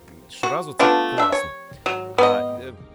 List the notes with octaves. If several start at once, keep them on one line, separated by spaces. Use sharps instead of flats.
F#4
A3 B3 D4 F4
D4 E5
C#5
F#3
B3 D#5